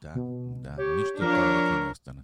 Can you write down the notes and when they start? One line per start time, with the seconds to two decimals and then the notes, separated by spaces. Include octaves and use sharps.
0.15 B2
0.78 G4 C#5
1.21 F3 D4 A#4 C#5